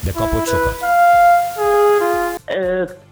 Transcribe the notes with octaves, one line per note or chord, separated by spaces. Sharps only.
E4
B4
F5
G#4
F4